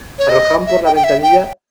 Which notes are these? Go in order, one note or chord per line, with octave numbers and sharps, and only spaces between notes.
C#5
D#5
E5
G5
G5
E5
G5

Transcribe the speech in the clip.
arrojaban por la ventanilla